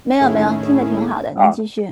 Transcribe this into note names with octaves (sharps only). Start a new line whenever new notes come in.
A2 D#3 A3 C#4 E4 G#4